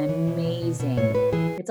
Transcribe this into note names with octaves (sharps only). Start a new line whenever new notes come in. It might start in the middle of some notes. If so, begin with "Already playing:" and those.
Already playing: C#5
E3
B2
B2
B2
B2
A2 C#5
A2 B4
E3 G#4